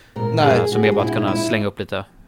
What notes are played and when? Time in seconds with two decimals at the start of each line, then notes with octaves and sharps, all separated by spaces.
0.16 A#2 A#4
0.44 G#4
0.72 F#4
0.83 G#4
0.92 F#4
0.99 A#2 E4
1.18 D#4
1.27 E4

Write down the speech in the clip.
Nej, Eh, så mer bara att kunna slänga upp lite